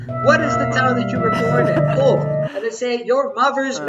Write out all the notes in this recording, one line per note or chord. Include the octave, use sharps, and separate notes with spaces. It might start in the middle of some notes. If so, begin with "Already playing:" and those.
Already playing: B2
E5
A#3 F5
E5
B2 F5
G3
F3 E5
D3 D#5
D3 D5
A4
A3
D#5